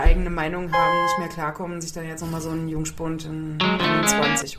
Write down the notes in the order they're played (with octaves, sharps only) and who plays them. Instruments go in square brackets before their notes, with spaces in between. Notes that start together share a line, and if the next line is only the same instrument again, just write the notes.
[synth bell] C5 G#5 G#6 [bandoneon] C6
[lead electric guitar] F#3 G#3
F3 A3
G#3 C#4
A#3 C#4